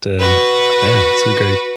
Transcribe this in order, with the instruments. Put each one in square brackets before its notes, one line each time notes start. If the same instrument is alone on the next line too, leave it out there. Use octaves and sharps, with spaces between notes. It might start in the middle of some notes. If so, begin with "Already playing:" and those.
[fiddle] F#4 B4